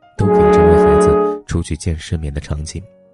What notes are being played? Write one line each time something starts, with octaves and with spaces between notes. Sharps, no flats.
F#3 A3 D4 G#4